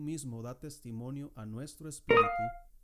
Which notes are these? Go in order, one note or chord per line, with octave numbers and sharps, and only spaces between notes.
A#4
D#6
F5